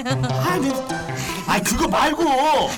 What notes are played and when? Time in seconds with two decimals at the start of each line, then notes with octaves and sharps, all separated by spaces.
0.10 C3
0.29 C3
0.49 E3
0.70 C4
0.89 E3 G5
1.09 C3
1.29 E4